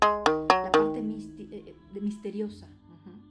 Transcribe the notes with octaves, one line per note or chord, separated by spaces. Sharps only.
G#3
D#3
F#3
D#3